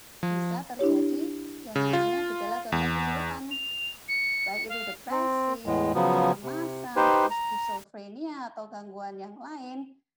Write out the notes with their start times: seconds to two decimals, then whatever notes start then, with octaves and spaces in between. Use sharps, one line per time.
0.23 F3
0.79 D4 E4 G4 C#5
1.76 C#3
1.93 F4
2.72 E2
3.51 F7
4.08 C#7
4.69 F5
5.11 C4
5.66 E2 A2 G#3
5.95 C#3 F3 F#3 B3
6.43 C3
6.96 D#4 G4 B4 C5
7.31 A#5